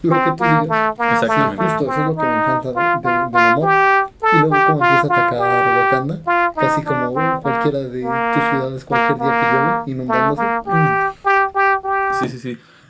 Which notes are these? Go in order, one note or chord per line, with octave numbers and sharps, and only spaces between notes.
C4
A#3
A3
A#3
A3
A3
C4
D#4
F4
F4
F4
G4
A4
G4
F4
F4
G4
F4
D#4
D4
C4
A#3
A#3
A#3
A#3
A3
A#3
G4
G4
G4
G4